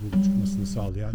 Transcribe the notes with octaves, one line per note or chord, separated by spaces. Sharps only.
F#3 G3